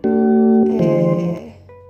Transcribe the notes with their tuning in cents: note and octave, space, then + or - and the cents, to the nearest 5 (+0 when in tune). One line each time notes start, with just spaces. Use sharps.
A3 +30 D4 -20 F#4 +45
D3 +30 F3 -40 C5 +0